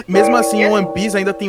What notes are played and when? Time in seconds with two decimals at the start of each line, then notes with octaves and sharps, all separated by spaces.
0.13 E4 A#4 C#5 D5 G5 C#6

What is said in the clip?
mesmo assim, o One Piece ainda tem